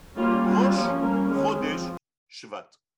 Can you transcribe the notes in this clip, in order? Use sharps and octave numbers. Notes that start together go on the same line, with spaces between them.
G3 A#3 C#4 F4
G3 C4 F4
F3 A#3 C#4
G3 A#3 C#4 A#4
D#3 G#3 C#4
F3 C4